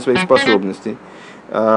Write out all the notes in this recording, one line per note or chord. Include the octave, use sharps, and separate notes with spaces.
F#3
C#4
C4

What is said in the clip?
своих способностей– Э,